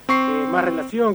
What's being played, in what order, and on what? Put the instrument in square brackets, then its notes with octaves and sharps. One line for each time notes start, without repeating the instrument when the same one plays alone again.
[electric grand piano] C4 C#6 C7